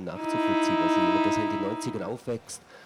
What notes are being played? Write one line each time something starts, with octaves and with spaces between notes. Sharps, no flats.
D#4 E4